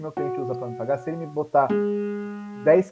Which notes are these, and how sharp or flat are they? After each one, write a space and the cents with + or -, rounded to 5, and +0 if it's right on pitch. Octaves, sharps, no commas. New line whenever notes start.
F#4 -5
G#3 -20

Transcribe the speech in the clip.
meu cliente usa para me pagar. Se ele me botar 10